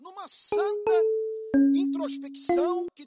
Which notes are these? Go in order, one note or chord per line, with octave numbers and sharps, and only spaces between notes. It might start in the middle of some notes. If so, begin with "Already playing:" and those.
G#4
A4
C#4
F4